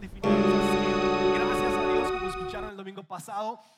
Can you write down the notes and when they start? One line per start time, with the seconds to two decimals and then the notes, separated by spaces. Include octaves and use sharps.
0.24 C#2 G2 D4 F#4 A4 C#5 D#6